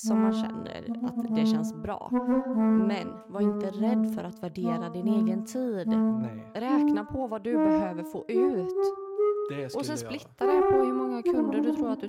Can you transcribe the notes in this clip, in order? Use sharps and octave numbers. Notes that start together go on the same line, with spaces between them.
A3
A#3
B3
A#3
A3
B3
B3
C4
A3
G#3
A3
A#3
A3
A3
D4
D#4
F#4
G4
G#4
G4
F#4
G4
F4
D#4
C#4
D4
D#4
D4
C4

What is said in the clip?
som man känner att det känns bra. Men var inte rädd för att värdera din egen tid. Nej, Räkna på vad du behöver få ut. Och sen splitta det på hur många kunder du tror att du